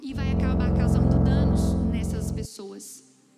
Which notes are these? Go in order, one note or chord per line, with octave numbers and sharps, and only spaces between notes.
F1 C2